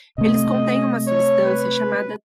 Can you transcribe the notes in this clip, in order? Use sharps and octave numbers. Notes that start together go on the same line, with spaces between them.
C3 A3 D#5
C#5
B4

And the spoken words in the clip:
eles contêm uma substância chamada